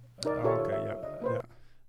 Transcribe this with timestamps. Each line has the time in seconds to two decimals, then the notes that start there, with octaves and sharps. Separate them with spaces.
0.25 D#4 A#4 D5
0.44 F4 G4 A4 C#5 E5
0.59 C#5
0.72 E5
1.03 D#5
1.22 A#3 B4 C5